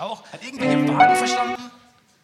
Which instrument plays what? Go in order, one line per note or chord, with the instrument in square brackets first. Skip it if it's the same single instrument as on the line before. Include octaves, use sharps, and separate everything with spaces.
[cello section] D3 C4
[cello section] B3 F#4 [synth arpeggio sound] F#5